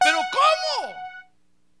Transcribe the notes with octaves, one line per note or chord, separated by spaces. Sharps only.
F#5